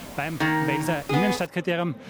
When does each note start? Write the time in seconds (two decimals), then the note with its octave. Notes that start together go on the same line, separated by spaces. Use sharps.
0.40 D#3 A#3
1.09 B3 G#4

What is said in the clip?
beim Welser Innenstadtkriterium.